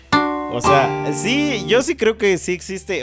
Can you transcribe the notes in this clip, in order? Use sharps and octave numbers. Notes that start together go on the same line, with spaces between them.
D4 F#4 C6
D3 A#3 G4 A5 C6 D6